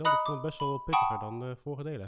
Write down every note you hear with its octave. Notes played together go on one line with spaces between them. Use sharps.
D#5 A#5 B5 D#6 F#6 C#7
D6
B5
F#5 G5 A5 B5 C#6 D#6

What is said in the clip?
Want ik vond hem best wel pittiger dan de vorige delen.